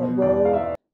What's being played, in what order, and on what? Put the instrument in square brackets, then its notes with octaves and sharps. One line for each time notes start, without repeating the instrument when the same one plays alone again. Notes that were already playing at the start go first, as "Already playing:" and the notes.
Already playing: [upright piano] B2 C5
E2 D5
F5
E5